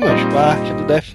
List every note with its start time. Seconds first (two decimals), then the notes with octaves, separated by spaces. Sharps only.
0.02 D5
0.08 A#2 G3 C4 D#4 D#5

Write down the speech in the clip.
mas com a arte do Death